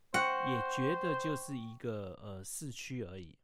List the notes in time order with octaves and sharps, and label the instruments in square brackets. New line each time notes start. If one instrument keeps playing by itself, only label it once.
[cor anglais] C5 [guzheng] F#5 [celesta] G5 C#6 A#6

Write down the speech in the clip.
也觉得就是一个呃市区而已。